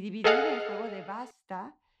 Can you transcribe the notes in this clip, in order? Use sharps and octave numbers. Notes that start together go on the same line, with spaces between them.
G#4 A4 D#5 F5 F#5